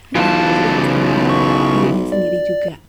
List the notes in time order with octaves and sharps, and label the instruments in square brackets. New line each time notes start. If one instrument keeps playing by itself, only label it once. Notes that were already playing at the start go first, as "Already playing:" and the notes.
[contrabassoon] B1 [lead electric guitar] C#3 A5 [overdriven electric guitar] E3 F4
[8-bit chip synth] C#6
D5